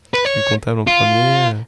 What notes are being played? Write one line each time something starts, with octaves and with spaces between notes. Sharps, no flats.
B4
C#5
F4